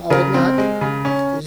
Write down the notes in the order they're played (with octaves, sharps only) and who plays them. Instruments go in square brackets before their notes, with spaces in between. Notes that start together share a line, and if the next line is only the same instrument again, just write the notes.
[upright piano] C#3 A#4
C4
G#3
C#3
C#4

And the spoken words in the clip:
Arbeit mehr hatten. Es